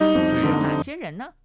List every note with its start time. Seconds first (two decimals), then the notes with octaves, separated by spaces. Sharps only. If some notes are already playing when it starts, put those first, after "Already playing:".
Already playing: G3 D#4
0.15 F2
0.43 D3